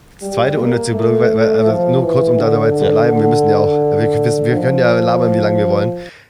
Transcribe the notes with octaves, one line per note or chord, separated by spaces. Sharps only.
G3
A#3
A3
F3
E3
D3
D3
D3
F3